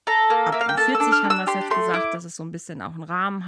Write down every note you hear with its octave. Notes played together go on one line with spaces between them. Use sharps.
A4 A#5
A#3
A#3 E5
F5
G5
A4 A5
E6
D4
F6
D4
E6
G4 C6
A3 C6
E4 D6